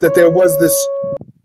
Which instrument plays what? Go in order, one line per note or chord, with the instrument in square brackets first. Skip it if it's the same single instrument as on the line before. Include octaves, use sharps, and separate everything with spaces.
[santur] C#5